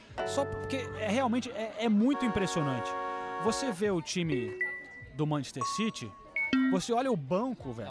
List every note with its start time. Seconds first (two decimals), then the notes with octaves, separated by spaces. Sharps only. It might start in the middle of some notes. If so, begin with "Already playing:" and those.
0.18 G2 D3 F#3 E4 A4
2.13 C#4 F#4 A#4 C#5
4.32 F#4
4.61 B6
5.61 C#6
6.36 C#7
6.53 C4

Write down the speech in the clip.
Só porque é realmente é, é muito impressionante. Você vê o time do Manchester City você olha o banco, velho.